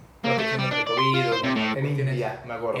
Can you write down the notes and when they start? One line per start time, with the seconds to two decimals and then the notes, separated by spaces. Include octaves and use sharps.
0.24 A#3
0.39 A3
0.59 G3
0.71 D4
0.87 D5
0.99 C6
1.14 F4
1.32 C5
1.43 C3
1.55 A2